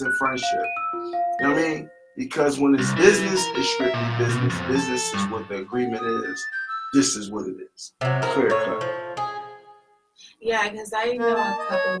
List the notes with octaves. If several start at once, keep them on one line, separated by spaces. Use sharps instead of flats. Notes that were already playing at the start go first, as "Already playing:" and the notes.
F#6
D7
F5
D#7
E6
F4
F5
A#6
C5
C2
E3
A#4
A#4
E5
A#2
B2
F2
A4
G2
F#5
D#6
A6
G6
E6
C3 F#3
F3 A#4
A2 C#5
F3
G#4
A#3
A5
D#5
C#5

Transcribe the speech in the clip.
and friendship. You know what I mean? Because when it's business, it's strictly business. Business is what the agreement is. This is what it is. Clear cut. Yeah, because I know a couple of